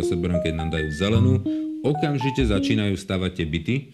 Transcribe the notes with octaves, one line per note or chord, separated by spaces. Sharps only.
F4
D#5
G5
A6
G2
D#4
F#5
A5
B1
C#4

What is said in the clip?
septembra, keď nám dajú zelenú, okamžite začínajú stavať tie byty,